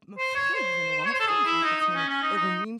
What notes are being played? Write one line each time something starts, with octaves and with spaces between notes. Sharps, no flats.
C5
C#5
C5
C#5
C5
A4
G#4
E4
D#4
D#4
C#4
C#4
D#4
D#4